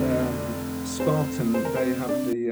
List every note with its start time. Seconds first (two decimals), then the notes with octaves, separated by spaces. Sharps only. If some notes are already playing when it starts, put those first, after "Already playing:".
Already playing: F1 F2 D3 D4 D5
1.00 C4 C5
1.54 C5
1.65 A#4
1.75 C4 C5
2.09 C3 D4 D5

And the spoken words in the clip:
um, Spartan they have the